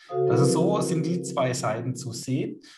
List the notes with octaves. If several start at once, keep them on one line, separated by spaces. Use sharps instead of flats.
C#3 F#4 A4 C5 F5 D#6
F3 F#3 C4 E4 A#4 B4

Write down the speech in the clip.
Also so sind die zwei Seiten zu sehen.